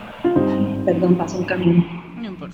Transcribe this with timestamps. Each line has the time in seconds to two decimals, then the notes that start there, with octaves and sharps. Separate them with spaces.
0.24 F4
0.36 G2 C4 D#4
0.59 G#1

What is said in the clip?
Perdón, pasó un camión.